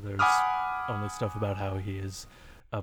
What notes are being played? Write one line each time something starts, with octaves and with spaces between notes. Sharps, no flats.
F#5 G#5 B5 D6 D#6 F6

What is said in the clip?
there's only stuff about how he is a